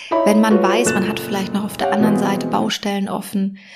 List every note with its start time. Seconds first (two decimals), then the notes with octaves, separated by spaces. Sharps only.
0.11 D#4 E4 C#5 E5 B5
0.50 F4 F#4 A4 B4 C#5
0.85 F#1 A#2 A4 F#6 A6 E7
1.80 G4 C#5 F5 F#5
2.00 B2 E3 G#3 B3 C4